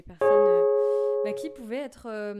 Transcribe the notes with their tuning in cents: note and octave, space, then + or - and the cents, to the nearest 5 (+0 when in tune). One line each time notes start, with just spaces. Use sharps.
G#4 +10 C#5 -25